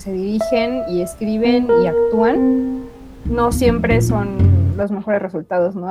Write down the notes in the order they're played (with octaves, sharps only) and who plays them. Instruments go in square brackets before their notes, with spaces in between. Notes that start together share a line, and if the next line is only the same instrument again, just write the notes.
[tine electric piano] E5
B3
A#4
C4
[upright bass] B1
E2
F3 D4
A#2 E4
C4
F#2 C3